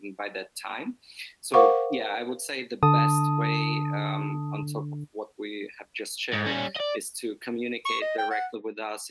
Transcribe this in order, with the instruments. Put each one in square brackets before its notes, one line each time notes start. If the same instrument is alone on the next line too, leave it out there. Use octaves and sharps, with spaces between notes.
[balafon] A#4 C5 F5 F#5 C#6 D6
[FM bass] D3 [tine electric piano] A5 D#6
[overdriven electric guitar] G#2
G3 C#4
D5 D#5
[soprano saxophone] C#6
D#5
G5
F#5